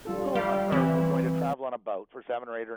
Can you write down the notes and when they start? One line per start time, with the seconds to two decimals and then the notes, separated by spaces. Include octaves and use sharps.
0.05 G3 F4 A4
0.35 G3 F5
0.72 E3 C4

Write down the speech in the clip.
Who on earth is going to travel on a boat for seven or eight or